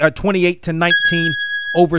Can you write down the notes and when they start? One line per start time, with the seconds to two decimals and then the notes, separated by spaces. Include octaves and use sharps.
0.90 G#6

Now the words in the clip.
uh, 28 to 19 over